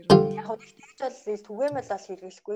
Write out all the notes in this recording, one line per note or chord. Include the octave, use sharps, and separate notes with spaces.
D3 G3 F4